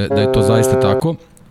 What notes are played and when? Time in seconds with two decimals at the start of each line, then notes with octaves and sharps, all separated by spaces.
0.10 C#3
0.21 C3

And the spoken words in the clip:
je, da je to zaista tako,